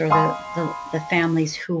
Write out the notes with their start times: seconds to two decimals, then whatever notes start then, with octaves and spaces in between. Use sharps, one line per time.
0.10 D#5 F5 G#5 B5 C6 D#6